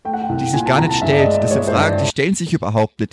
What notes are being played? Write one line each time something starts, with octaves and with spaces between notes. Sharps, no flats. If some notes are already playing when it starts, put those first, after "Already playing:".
A3 G5
F#5
G5
C2
A#2 G#5
A5
C2 A#5
A5
G2 E5
D5
D#5
G#3
D5
G#3 C#5
C5
G2
D5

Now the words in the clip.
die sich gar nicht stellt. Das sind Fragen, die stellen sich überhaupt nicht.